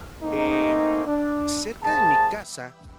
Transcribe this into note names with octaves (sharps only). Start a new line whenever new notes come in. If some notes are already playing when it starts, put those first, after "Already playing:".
G#2 A3 A#3 C4 D#4
D4
C2 A#3 G#4 C5 A5